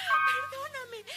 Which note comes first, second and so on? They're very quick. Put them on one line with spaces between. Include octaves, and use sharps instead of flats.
G6 C#6 D#6